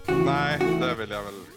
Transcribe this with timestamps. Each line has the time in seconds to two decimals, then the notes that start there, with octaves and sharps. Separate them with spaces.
0.08 D#2 C#3 E3 A3 E4 F#4
0.60 E3 A3 D#4 F#4 A4